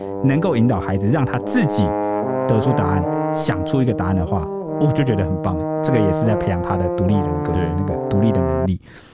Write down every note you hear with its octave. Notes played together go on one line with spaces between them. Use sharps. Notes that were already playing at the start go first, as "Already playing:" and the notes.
Already playing: G2
G#2
C3
D3
D#3
D#3
D#3
G3
D#3
D#3
D#3
F3
D3
C3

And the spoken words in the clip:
能够引导孩子让他自己得出答案，想出一个答案的话，我就觉得很棒哎。这个也是在培养他的独立人格的那个独立的能力。